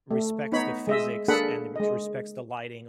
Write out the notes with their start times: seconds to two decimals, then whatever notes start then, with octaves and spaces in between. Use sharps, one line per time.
0.11 A3
0.52 B3 D#4 C#5 B5
0.87 G#3 D#5 E5
1.28 A#3 D4 G#4 A4 F#5 B5
1.76 G#3 D#5